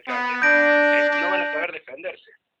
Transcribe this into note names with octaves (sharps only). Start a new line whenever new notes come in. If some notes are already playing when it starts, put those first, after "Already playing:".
B3
D4 G6 A#6 D7
D4